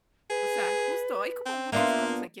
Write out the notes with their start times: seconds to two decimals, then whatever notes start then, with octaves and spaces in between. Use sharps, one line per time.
0.30 G#4 B4
1.46 C4
1.72 A#3 B3 D4 F4 E5